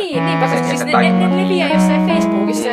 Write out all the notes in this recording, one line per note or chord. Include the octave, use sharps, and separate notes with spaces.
E3 C#4
B3
F#3 A#3
C#4
F#3 D#4
G#3 E4
D#4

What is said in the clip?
Niin, niinpä, Ja se- koska ja siis ne, ne, ne leviää jossain Facebookissa Mm.